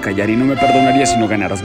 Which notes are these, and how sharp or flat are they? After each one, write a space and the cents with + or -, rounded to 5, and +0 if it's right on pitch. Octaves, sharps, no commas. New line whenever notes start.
C4 +0 F5 +0